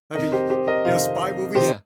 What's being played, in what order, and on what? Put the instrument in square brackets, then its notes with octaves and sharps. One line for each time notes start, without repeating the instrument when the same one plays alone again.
[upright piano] F2 C3 D#3 A#4 D#5
G4 C5
G4 C5
A#4 D#5
F2 C3 D#3 C5 F5
C3 D#3 G4 C5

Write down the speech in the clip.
I mean, you know, spy movies. Yeah.